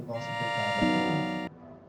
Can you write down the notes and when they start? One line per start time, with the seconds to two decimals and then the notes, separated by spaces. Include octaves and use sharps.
0.19 D5 F5 A#5
0.82 F#3 B3 D#4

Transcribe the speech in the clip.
o nosso pecado abriu.